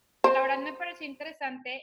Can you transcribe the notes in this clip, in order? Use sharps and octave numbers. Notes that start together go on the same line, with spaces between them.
C5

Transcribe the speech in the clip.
que la verdad me pareció interesante